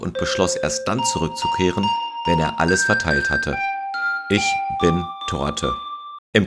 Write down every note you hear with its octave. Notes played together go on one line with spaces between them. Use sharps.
C5
C5
A#5
A#5
A#5
A#5
G6
G6
G5
F6
G5
D6
D6
D6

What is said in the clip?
und beschloss erst dann zurückzukehren, wenn er alles verteilt hatte. Ich bin Torte. Im